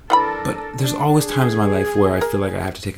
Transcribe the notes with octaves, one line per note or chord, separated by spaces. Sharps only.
E3 D4 A4 A#4 F#5 B5
D4
G#4
A#4